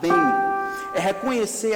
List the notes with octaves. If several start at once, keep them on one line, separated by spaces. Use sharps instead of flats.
G4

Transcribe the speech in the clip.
bem, é reconhecer